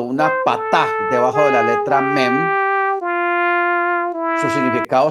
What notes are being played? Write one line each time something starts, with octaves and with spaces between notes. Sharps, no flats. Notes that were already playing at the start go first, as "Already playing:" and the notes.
C5
A4
G#4
G4
F4
E4